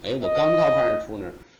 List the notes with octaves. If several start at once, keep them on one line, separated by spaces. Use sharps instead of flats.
D#5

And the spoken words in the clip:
哎，我刚到办事处那儿，